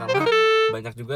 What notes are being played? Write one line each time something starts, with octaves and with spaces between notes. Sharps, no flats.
C5
G4
D#4
A#4
A4